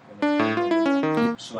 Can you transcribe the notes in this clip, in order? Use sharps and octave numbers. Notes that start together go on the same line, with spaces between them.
D4
A2
F4
E4
C#4
D#3
A#3